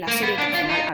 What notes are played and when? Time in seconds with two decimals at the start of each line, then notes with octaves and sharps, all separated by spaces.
0.08 A#3
0.23 B3
0.38 D4
0.54 F4
0.69 D#4